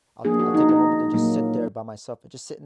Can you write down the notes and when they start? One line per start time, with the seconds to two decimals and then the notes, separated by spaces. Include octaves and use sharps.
0.24 F3 A#3 D4 G#4
0.39 F#4
0.54 D#4
0.69 D#4
1.14 A#2 F#3 A#3